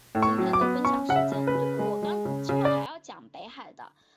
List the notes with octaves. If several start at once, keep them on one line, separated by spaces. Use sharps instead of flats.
A2
C#6
F#3
D6
B3
C#4 C#6
C#3 F#5
E5
C#3
B4
C#3
G#3
G#3
C#3
C#3
D5